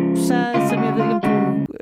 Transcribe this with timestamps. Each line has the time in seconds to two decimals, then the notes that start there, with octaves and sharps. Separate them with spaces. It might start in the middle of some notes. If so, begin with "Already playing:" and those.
Already playing: C#2 C#3 F3
0.54 D2 C#3 G#3 F4
0.70 G#4
0.77 F#4
1.00 F4
1.23 D2 C#3 G#3 F#4